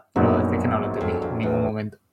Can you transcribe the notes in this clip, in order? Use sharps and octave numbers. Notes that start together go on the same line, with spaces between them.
A#1 F#2 A#2 F#3 B3 D#4
F2
F2
E2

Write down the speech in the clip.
lo, es que no lo entendí en ningún momento.